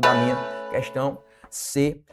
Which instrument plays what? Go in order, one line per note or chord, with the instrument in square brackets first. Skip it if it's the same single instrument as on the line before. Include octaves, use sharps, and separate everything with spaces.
[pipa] A3 C#4 B4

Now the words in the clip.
da minha questão C,